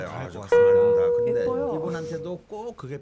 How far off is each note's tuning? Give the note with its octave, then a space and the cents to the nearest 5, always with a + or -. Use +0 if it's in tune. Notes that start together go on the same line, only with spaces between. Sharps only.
B4 -45